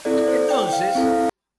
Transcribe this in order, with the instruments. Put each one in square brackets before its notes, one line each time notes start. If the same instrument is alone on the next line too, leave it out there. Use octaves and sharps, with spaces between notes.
[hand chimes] C4 E4 A4 D5
C5
G5
F5
C4 E4 A4 F5